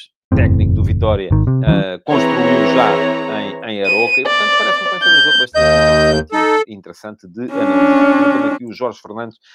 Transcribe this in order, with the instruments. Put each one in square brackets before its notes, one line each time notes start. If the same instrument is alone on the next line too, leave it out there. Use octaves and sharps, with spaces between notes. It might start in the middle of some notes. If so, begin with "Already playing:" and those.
[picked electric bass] F#1 E2 A2 C4
G#1 D#3
C3
D#3 E3 F#3 C#4
[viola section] E3 C4 G#4 B4 C#5 A#5
[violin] D#7
D5
G6
[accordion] D#2 G6 [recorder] D#5
[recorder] D#4 [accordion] A4
[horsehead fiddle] C#4 D4